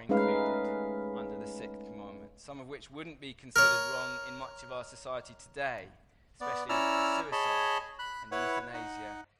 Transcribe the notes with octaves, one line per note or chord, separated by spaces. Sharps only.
G#3 A3 C#4 D#4 B4 F5
A#4 C#5
B3 D5
C#4 E4 D5 A#5 E6 F6
G#4 C#5 D#5 A5 B5
B5 F#6
E4 B4 C#5 F#5
D#4 F#5